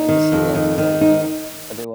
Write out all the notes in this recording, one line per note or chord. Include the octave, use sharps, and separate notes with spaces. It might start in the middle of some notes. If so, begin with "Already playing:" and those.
Already playing: D#4
D#3
F2
D#3
D#3
D#4